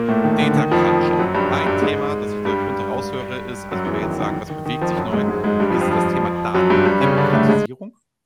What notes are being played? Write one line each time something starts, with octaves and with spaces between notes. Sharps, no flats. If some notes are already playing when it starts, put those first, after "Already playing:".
Already playing: A#2 A#3
A2 A3
D#3
D3
D#3
F2 F3
F#2 F#3
G2 G3
F#2 F#3
G2 G3
G#2 G#3
G2 G3
F#2 F#3
E2 E3
D#3
D#3
D#3
D#3
F2 F3
F#2 F#3
G#2 G#3
G#2 G#3
G#2 G#3
G2 G3
F2 F3
F2 F3
F2 F3
F#2 F#3
G2 G3
G2 G3
C#3 C#4
D3 D4
A2 A3
G#3